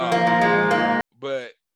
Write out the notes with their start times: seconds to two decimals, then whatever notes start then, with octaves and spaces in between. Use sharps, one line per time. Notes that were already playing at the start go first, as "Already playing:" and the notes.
Already playing: F3
0.12 A#3
0.27 A#2
0.41 G#3
0.71 G#2 A#3